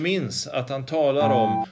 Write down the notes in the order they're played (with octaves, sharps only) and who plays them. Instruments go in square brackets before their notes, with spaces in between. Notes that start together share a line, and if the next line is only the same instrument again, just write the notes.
[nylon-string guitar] A2 [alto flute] G5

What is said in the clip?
minns att han talar om